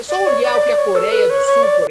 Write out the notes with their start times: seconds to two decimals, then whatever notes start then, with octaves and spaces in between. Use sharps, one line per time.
0.09 D5
0.26 C#5
0.43 D5
0.61 D5
0.78 C#5
0.95 A4
1.12 B4
1.30 C#5
1.47 C#5
1.63 D5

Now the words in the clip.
só olhar o que a Coreia do Sul, por